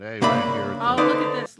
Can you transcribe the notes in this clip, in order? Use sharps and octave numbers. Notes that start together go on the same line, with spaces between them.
C#3 A#3 D4 E5 B5
D3 D#4 B4 C5 D5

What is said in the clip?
Hey, right here at the oh look at this.